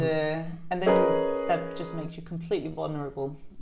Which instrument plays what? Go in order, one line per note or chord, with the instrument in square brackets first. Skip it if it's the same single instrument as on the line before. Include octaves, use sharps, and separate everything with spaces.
[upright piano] C#4 G#4 A#4 B4 D#5